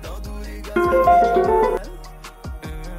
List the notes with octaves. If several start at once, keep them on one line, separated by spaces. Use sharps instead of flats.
F4
C5
F5
A#4
F#4
A4
B4